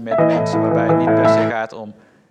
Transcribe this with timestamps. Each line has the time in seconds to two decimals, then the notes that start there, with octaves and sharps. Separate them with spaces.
0.11 E5
0.18 E3 D#5
0.36 A2
0.53 A2
0.71 E3
0.89 E3
1.07 A2
1.24 A2 E5